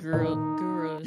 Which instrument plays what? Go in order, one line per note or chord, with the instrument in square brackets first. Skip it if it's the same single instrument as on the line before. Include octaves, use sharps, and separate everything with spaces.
[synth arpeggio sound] A#2 D#3 [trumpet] D#4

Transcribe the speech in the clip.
guru, gurus.